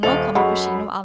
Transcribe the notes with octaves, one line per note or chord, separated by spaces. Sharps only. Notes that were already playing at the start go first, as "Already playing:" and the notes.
D#1 A4 C5 D#5 F7
F#2 G#3 F#5 B5 C#6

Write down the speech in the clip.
nå, kommer på kino av